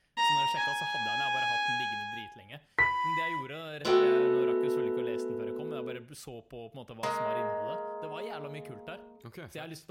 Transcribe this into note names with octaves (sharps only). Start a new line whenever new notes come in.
A#5
G#5
B5 B6
G#3 A3 B3 F#4 A4 G5
G#3 A#3